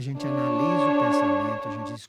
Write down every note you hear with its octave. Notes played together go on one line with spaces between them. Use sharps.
D4 C#5